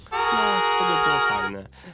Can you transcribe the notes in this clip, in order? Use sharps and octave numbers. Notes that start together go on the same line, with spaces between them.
F#4 G#4 A#4